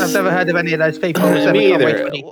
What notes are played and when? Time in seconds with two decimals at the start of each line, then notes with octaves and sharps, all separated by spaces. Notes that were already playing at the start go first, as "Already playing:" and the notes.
Already playing: C4 D#4 A#4
1.19 D4 G#4 C5 D#5 G#5